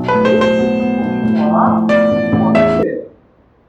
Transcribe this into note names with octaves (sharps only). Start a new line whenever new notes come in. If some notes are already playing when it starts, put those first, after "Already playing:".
Already playing: B1
B4
A2
C5
B1
C5
B3
B3
B1
A2
F3
A2
B3 D5
A1
A1
E2 E5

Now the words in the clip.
deu jeito de continuar fornecendo.